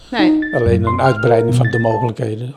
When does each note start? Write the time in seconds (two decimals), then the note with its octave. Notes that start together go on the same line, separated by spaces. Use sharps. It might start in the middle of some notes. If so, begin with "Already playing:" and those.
0.19 D#4
0.42 A6
0.66 F#2
0.87 C6
1.06 F6
1.27 A#4
1.49 B2
1.65 A6
1.91 A5